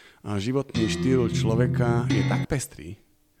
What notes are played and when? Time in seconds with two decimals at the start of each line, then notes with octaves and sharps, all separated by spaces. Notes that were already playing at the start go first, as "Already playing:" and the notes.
0.74 E2 F3
1.31 C3
2.10 F1 A#2 C#4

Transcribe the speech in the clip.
A životný štýl človeka je tak pestrý,